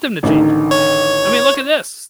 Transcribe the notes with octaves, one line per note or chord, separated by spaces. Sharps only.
A1 D3 D#3
C#5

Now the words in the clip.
them to change it. I mean, look at this.